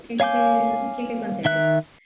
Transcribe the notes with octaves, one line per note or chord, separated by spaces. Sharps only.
C#5 F5 G#5 D6 G6
D#3 E5 F#6